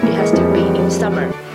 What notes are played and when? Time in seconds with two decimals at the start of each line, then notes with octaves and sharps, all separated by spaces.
0.02 E3 A#3
0.18 G#3
0.33 F2 F3
0.49 G3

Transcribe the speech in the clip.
It has to be in summer.